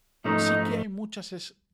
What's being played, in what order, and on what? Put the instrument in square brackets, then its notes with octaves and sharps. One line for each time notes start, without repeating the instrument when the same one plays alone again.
[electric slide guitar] G#2 F3 A3 C#4 [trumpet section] D#4